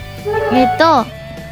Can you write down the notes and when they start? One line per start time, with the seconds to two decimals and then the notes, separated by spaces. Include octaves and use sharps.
0.25 G#4
0.32 A4
0.38 D5
0.45 G#4
0.52 F#5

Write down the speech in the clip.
えっ、と、